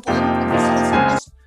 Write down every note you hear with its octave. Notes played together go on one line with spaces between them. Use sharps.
F2 C3 F3 A#3 D#4 G5
F2 C3 F3 A#3 D#4
C#2 C#3 G#3 C4 G#5